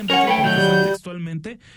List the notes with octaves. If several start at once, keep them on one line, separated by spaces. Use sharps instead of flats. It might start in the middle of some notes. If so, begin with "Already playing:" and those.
C#4 A#4 C#5 F#5
A3 B4 F#5 G5
D#3 F#3 G6
G3